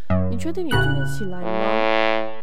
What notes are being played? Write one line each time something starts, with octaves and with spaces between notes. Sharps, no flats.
F#2
A1 C#3 F#6
A2